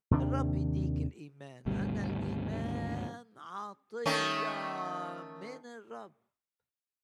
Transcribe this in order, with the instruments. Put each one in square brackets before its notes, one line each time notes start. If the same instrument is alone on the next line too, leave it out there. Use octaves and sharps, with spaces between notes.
[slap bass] D#2 C3 D#3 D4
[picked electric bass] G#1 D2 B2 G3
[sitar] D#3 A3 C#4